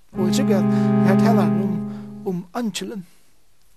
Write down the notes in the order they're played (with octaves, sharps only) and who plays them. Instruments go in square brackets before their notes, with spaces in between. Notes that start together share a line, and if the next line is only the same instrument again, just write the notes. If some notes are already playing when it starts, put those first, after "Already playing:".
[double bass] C3 G#3